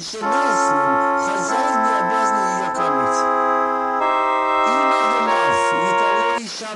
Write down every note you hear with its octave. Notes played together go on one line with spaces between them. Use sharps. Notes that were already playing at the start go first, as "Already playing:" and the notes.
C#4 F4 A4
C4 E4 A4
C4 E4 G#4
D#4 G4 C5 E5
F4 A#4 C#5